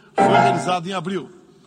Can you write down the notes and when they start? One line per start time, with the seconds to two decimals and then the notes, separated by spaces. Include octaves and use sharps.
0.18 C3 G3 A#3 E5 G5
0.34 F5 G#5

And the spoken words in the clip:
foi realizado em abril,